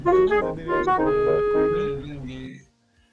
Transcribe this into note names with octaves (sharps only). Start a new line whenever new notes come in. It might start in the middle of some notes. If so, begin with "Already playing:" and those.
F4
D#2 F#4
G#4
D#3 G#3 C4 D#4
D#2 F4
F#4
D#3 G#3 C4 D#4
G#4
D#2
D#3 G#3 C4 D#4